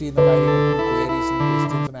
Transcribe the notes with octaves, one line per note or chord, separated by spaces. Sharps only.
D3 B4
A4
E4
E4
D3
D3